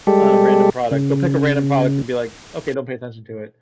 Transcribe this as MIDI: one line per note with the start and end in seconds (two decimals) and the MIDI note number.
0.07 0.70 55
0.07 0.70 56
0.07 0.70 67
0.07 0.70 69
0.91 2.01 49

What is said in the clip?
on a random product. They'll pick a random product and be like, okay, don't pay attention to it.